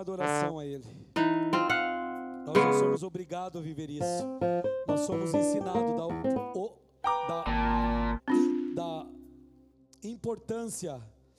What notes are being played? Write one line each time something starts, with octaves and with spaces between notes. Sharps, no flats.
D3
E3 D#4
C4 F4
F4 F5 F#5
C#3 G#3 B3
F3
C4
F3
C5
D4
E3
D4
G4
A#3
E2
C4
B3
B4 G5 A#5 D6
G#1 A#2 A5
C4 D4 F4